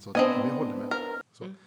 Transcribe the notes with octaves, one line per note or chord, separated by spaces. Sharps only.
B3 C4 D4 D#5 G#5
A#4